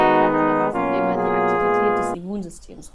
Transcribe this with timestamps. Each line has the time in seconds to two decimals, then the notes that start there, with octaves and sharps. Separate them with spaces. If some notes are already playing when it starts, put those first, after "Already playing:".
Already playing: D#3 G#3 B3 D#4 F#4
0.31 D#4
0.73 B2 F#3 A#3 C#4 F4
1.15 F4 G#4
1.57 A#2 G#3 B3